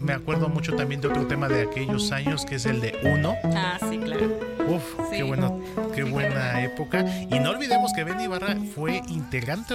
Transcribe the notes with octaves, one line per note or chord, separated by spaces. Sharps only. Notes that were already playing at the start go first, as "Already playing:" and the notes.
Already playing: E3
E3 B4
B3 A4
G#4
B3 F#4
E4
D#4 G#4
G#3
C#4
A3
C#5
F#2 D#5
E5
E3 E5
C#5
A3 C#5
B4
G#4
A3 A4
B4
E4 B4
E4
F#3
A3
G#3 C#5
D#5
C#5
B3 D#5
F#3 E5
B3 E5
G#3 F#5
F#4
G#3
B3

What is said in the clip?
Me acuerdo mucho también de otro tema de aquellos años, que es el de Uno. Ah, sí, claro. Uf, Sí. qué bueno. Qué Sí, qué buena época. Y no olvidemos que Benny Barra fue integrante